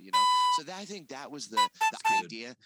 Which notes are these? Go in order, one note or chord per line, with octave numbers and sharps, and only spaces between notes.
B5
B5
A5
A5